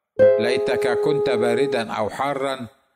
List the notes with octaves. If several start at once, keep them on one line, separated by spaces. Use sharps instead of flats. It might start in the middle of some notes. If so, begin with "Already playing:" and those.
G#4 C5 E5